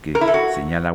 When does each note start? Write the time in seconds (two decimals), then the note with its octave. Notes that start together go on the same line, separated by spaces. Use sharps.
0.15 A#4
0.21 E4
0.28 A4
0.34 F#4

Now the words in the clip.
que señala